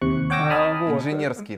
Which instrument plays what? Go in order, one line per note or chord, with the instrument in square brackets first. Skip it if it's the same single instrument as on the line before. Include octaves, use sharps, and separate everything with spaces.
[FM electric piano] D#2 C3 C#6 F#6
C#5 F#5 G5 D6 E6 A#6
D#5 G#5 A5 B5 D#6 F6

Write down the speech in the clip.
А, вот. Инженерские